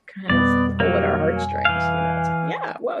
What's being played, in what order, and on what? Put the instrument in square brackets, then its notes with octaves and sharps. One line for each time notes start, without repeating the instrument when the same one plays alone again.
[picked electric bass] F2 B2 G3 [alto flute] B3 [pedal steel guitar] D5
[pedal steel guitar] F#3 A#3 [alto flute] G4
[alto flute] G#5
[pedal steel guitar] E3 F5